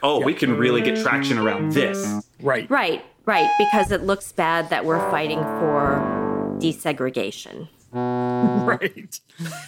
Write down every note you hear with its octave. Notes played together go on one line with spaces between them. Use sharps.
D3
A3
C#3
A#4
D#3
G3
G#2
G#5
B1 G3
A2 D3 A3
G1
B2